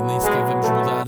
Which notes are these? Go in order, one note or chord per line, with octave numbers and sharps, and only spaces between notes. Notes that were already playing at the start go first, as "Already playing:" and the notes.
Already playing: A2 F#3 B3
G#3 G#4
A3 A4